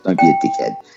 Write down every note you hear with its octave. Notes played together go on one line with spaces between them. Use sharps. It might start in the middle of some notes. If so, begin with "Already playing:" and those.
G5